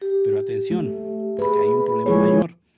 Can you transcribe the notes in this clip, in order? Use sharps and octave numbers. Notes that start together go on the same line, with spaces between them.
G4
A3
G#4 B4 B5
F3 G#3 E4 G#4 C#5